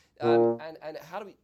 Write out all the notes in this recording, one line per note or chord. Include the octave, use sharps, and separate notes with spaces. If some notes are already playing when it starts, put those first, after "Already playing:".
A#2